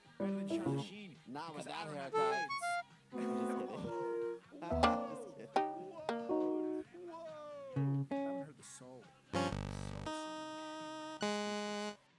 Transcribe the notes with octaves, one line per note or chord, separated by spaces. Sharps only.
G3
E4
C#3
A4
G#5
C#6
F5
A3 B3 C4 F#4
F4 A#4
D#2 B3 E5
A#3 C4 D4 C#5
D#4 G4
A#3
D#4 F#4
C#3
C#4
G2 F3 C#4
G1
D#4
G#3 F#6